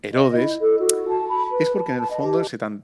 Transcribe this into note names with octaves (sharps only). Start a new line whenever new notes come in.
D#5
E4
A4
F#4
A5
B5
B4
A5
A5
D#5
G4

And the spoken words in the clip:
Herodes, es porque en el fondo se,